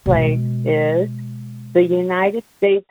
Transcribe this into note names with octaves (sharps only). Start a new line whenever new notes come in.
B2 G#3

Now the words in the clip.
place is the United States